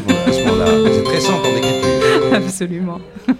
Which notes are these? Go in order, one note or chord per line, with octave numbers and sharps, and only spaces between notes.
F3 A5
C3
A5
A3
A3 A5
C3
C3 C6
C6
G3 A5
C3 A5
C3 F5
C3 C5
C3 A4
C3